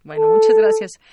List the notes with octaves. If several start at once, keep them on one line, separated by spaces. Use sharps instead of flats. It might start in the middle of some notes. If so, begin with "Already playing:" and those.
A4